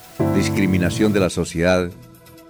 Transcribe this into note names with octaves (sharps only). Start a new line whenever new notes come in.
G2 D3 A3 C4 E4
A2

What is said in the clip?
discriminación de la sociedad.